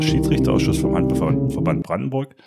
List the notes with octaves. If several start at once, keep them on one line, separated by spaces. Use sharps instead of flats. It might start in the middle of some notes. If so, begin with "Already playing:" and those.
Already playing: D#3
C2
G3
C3
D#3
C2
G3
C3
A3
C#3
C#3
E3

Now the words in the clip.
Schiedsrichterausschuss vom Handballverband Brandenburg,